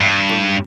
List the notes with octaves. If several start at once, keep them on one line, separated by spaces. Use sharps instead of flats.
G2